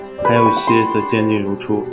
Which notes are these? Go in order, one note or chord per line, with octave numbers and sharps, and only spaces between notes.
B4
C#6
G5
F#5
C6